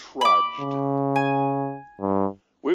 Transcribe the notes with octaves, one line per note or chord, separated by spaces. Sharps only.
B5 D6
C#3
G#5
G2